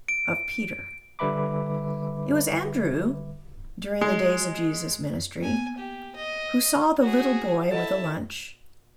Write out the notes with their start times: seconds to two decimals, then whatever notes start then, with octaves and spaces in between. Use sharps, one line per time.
0.08 D7
1.19 D3 G3 B4 E5 B5 D6
4.01 G#3
5.42 A#3 B3 G#5
5.78 G4
6.16 D#5
7.01 F#4 G#4
7.71 E4 A4 D#5 F#5 A5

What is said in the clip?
of Peter. It was Andrew, during the days of Jesus' ministry, who saw the little boy with a lunch